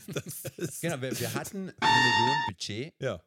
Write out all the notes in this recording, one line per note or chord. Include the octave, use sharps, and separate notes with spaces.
A5 A#5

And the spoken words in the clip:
das Genau, wir, wir hatten eine Million Budget, Ja.